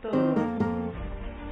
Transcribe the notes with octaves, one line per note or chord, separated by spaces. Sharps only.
D#3 C4 C5
F2 A#3 A#4
F2 A#3 A#4